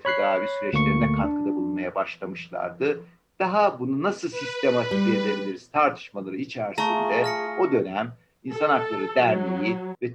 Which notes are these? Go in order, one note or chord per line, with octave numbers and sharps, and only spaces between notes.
C#5 B5 F#6 C7
D2 A#3 C#6 C#7
D4
B4
G3
A3 F4 G#4 A5 A#5 C#6
F6 A#6 C#7
A4
F#3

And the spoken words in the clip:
tedavi süreçlerine katkıda bulunmaya başlamışlardı. Daha bunu nasıl sistematize edebiliriz tartışmaları içerisinde o dönem İnsan Hakları Derneği ve